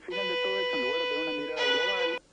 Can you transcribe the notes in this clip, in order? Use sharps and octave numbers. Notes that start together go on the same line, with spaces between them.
B4
B4